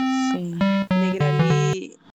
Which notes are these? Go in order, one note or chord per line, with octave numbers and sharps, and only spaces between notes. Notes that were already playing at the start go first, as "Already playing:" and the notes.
Already playing: C4
G3
F#3
D3
E3
D3